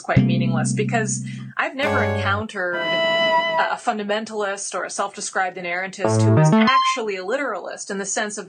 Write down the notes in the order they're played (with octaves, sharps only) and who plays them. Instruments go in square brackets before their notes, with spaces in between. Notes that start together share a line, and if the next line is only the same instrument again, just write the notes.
[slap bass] C3 G3 A3 A#3
[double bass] G2 [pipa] D3 C4 D4 [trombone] G#3 [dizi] C#5
[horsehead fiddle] E5 B5
[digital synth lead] A2
D#3
A3
C6